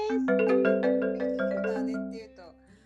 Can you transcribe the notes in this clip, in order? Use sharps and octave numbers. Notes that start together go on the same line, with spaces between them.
C4
G3 B4
A4
C4 G4 B4
G3 A4 C5
C4 B4 D5
G3 A4 C5
C4 B4 D5
G3 C5
D5
G3
A4 C5
C4
G3